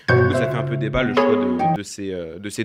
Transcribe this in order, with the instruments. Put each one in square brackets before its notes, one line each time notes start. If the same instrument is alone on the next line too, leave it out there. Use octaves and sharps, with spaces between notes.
[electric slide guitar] G2 B3 F4 [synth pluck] B2 G6 [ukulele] F#4 C5 C#5
[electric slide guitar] C#3 F4 [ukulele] C5 E5
[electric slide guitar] B3 D#5 G5
[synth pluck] G#4 B5 [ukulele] C#5
[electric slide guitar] E3 C#5 [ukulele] D#4 G5